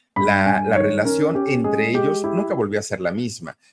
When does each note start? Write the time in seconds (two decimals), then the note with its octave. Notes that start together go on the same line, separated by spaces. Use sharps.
0.16 G2 B5
0.46 G2 G#5
0.75 D#3 C#5
1.05 C#4 A#4
1.35 C#4 G4
1.64 G#3 G#4
1.94 G#3 G4
2.24 E4 G4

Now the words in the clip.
la, relación entre ellos nunca volvió a ser la misma.